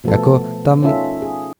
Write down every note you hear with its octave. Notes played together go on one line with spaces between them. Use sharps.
B2 F3 A3 B3 A4
C#4 D#4 F4 A4 E5
G#4